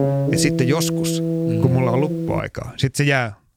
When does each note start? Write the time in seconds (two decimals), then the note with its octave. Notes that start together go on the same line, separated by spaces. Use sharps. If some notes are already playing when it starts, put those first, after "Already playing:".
Already playing: C#3
0.30 E3
1.64 F3
2.08 E3